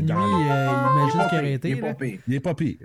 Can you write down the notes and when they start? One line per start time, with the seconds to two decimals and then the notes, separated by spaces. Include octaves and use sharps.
0.15 C5
0.32 A4
0.49 F5
0.66 C#4
0.84 C5
1.01 A4
1.18 F5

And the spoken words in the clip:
dans nuit, euh, imagine Il est ce pas qu'il aurait pire, été. il est pas pire. Il est pas pire.